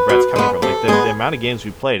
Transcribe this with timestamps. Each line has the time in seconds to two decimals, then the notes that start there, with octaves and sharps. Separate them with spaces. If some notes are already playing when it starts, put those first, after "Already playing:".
Already playing: B4
0.09 B2
0.36 G#3 B3
0.62 C3 A4
0.88 G#3 B3 G#4